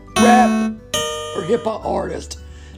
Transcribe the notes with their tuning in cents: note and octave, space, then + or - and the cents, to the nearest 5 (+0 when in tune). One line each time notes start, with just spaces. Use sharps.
A3 +0 F#4 -15
A#4 +0 D#5 -40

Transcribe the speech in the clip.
rap or hip hop artist.